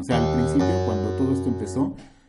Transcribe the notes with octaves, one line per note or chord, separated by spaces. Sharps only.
D#2
F#2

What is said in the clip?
O sea, al principio, cuando todo esto empezó,